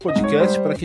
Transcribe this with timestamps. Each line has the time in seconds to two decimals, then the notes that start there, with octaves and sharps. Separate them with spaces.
0.08 D#5
0.16 G#2
0.24 C#5
0.39 G3 C5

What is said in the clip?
podcast para que